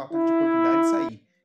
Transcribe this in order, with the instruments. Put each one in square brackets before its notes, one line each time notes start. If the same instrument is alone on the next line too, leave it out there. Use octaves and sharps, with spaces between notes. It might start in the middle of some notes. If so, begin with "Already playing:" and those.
[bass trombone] E4